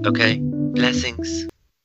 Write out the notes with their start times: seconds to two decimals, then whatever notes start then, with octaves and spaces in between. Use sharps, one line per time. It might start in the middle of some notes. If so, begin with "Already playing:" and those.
Already playing: A2 D4 E4
0.08 B3
0.30 D3
0.53 D4
0.74 B3
0.97 E2
1.19 E4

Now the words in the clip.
Okay, blessings.